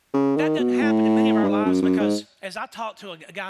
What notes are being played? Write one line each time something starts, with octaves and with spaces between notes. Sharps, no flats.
C#3
D#3
B2
A2
G2
G#2
F#2
F#2
G#2